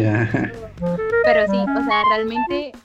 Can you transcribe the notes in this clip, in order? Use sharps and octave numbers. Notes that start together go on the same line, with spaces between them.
F3
A4
A#4
D#5
G3
C#4
C#6
C6
A4
A5
F4